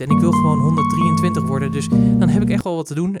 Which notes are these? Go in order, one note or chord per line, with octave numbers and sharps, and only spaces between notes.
G2 D#3 G3 A#3 C#6
C6
C#6
G2 E3 A3 C#6
C#2 B2 G3 A#3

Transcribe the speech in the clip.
En ik wil gewoon 123 worden. Dus dan heb ik echt wel wat te doen.